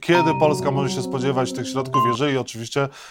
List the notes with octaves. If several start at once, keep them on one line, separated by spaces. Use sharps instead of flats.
C3 A#5
C2
F#3
C2
F#3
F#3
C4
F#3
C4
C4
C4
C3
A3 C6